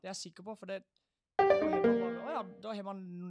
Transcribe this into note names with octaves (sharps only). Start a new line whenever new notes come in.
G4
D5
D#4
G4
A#3